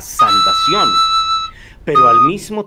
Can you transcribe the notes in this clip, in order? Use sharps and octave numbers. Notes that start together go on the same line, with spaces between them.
D#6
E6
D#6